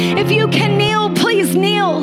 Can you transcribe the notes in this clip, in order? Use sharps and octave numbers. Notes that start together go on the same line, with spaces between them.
C#3
C#3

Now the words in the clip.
If you can kneel, please kneel.